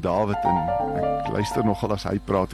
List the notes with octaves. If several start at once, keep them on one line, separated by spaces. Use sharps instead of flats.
F5 A5
G5 A#5
F5 A5
D5 F5
D3 A3 C4 G5
F5
D#5
D5 F5
A5
A#5
F5 A5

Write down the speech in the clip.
Dawid in. Ek luister nogal as hy praat